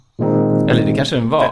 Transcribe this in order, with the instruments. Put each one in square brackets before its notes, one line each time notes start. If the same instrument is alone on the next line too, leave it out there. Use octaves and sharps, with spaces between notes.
[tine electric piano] A#2 D#3 G#3 C4 D#4